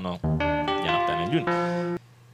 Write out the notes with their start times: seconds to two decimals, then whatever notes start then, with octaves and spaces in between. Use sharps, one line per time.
0.24 D#2
0.40 D4
0.68 G4
0.89 F4
1.47 F3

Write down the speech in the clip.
no, ya no está en el Junior.